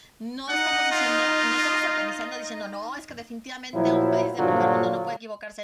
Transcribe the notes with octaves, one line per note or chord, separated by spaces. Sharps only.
D#4 D#5 F#5
F4
A#2 F3 F#3 E4
G2 A#2 D3 F3 F#3 F4